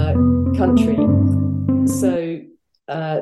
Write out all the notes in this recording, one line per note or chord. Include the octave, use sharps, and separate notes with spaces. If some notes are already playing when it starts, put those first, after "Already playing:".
Already playing: F2 C3
B3
C4
B3
A3
D4
G2 D3 C4
C4
C4